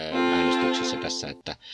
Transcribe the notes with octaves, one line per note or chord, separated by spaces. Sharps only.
C4 F4 A4